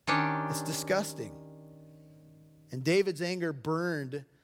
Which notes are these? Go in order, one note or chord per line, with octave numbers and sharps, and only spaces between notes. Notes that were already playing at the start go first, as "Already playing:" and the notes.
D#3 C#4 D4 G4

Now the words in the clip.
It's disgusting. And David's anger burned